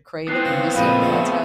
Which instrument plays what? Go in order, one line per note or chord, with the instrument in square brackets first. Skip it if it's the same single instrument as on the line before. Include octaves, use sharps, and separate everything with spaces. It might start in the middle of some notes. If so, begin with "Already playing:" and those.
[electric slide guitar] B3 C4 [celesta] E4 F#6 C7
[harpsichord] C#3
[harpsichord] F2 A#2 D#5 [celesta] F5 B5
[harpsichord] C#3 A3